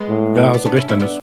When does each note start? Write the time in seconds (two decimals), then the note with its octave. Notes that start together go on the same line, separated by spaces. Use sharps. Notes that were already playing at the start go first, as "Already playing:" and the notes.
Already playing: G#3 B3
0.09 A2
0.54 B3 D4
0.65 B3 D4
0.77 C#4 E4
0.89 C#4 E4
1.00 B3 D4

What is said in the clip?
Ja, hast du recht, Dennis.